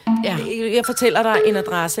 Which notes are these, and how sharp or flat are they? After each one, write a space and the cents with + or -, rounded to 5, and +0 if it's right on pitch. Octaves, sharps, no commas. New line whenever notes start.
A3 +40
E6 +40
A4 -45